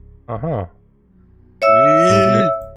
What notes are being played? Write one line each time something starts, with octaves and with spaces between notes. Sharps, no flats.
C#5 E5 E6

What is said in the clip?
Ah ah. Donc, Oui. les,